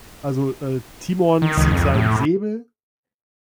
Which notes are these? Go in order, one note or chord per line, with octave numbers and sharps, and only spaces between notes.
D#3
C#2
F2
A2